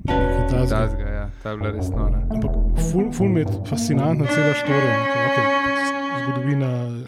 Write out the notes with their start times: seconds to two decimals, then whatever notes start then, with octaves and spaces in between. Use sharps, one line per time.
0.08 E1 C#4 F#4 B4 D5 F5 A5
1.61 G2
1.79 F#2
1.94 F1
2.30 A3
2.48 E1
2.78 E3
2.98 B3
3.20 A2
3.46 G2
3.72 A#3
3.94 B2
4.25 D4
4.67 C#4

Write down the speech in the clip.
nekaj tasga. Tazga, ja, ta je bila res nora. Ampak ful, ful mi je fascinantna cela štorija, ne? ker okay, pač zgodovina